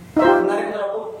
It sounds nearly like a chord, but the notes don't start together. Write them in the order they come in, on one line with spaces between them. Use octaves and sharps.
D#4 E5 C5 F4 G4